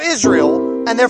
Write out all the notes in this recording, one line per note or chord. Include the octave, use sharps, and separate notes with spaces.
C4 E4 G4 A#4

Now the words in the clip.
Israel and their